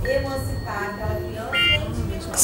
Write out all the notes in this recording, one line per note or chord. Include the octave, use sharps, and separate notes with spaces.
A#6
F6 A#6 C7 D7 F7 G7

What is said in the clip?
emancipar aquela criança, nem diminuir.